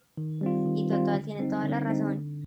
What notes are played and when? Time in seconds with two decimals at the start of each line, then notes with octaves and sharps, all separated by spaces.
0.17 D#3
0.41 G3 C4 F4
0.66 D#3
0.90 G3 C4 F4
1.14 D3
1.39 G3 C4 D#4
1.63 D3
1.88 G3 C4 D#4
2.12 D3